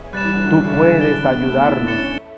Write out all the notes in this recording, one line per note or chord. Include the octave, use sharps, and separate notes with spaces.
G3 F#6 A6 E7
E3
D3
F#3
D3
C#3
E3
D4 A6 D7 G7
B3
A3
E4
D4 A6 C#7 E7 G7
C#4